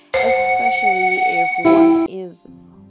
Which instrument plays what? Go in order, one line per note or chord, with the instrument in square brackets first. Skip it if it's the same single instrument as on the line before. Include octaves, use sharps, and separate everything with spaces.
[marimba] C5 [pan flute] F#5
[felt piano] E4 [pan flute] G5